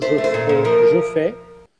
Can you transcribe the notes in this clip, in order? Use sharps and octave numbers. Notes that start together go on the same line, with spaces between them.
A3 C5
A3
C5
A#2
A#2
F3 A#4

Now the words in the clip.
je, je fais.